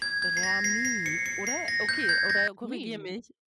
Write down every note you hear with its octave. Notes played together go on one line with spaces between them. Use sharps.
G#6
G#6
C7
A#6
C7
C7
C#7
C#7
C7
A#6
G6
G#6
A#6